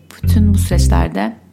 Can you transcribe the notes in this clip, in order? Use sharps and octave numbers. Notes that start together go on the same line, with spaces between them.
F1
C2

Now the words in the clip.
bütün bu süreçlerde